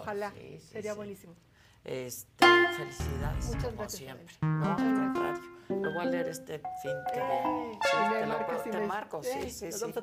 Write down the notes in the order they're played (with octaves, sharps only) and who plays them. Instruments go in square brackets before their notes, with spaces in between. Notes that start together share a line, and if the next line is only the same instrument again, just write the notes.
[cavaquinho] F4
[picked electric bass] D#2 A#2
[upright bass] F1
[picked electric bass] B1
A1 C#3
[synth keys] D#3
G3
C4
F4
[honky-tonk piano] G3
G6
C4
[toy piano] F#5
C5
F#5
D5 B5
F5 G5 G#5
D#4 E5 A#5 B5
[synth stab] C#5 F5 A5